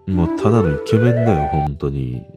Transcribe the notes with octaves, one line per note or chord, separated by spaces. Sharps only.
D4
E4
G4
A4
B4
A4
B4
D5
E5
G5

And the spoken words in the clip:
もうただのイケメンだよ、本当に。